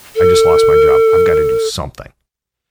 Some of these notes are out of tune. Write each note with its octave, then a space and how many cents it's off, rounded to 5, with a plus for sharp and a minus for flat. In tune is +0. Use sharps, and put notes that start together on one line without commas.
A4 +30